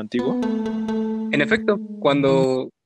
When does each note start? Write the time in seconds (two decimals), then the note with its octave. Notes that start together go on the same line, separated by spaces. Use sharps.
0.19 B3
0.42 A3
0.66 A3
0.88 A3
1.82 G#3
2.05 D#3
2.28 E3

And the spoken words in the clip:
antiguo. En efecto, cuando